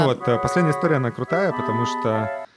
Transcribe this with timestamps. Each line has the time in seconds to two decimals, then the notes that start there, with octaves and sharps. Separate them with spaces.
0.20 F#4 G#4 C#5 F#5 B5 D#6
1.28 G4 E5
1.51 B3 G4 G#4 D#5 A5 B5
2.12 C#5 E5 F5 A5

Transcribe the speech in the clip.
ну вот э, последняя история, она крутая, потому что